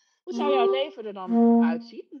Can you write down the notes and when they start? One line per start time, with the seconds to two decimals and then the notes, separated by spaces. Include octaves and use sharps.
0.36 G4
1.27 A#3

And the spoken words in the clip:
Hoe zou mhm. jouw leven er dan uitzien?